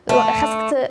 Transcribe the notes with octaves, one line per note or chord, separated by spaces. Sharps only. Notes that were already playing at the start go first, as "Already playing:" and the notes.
A3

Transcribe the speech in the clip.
خاصك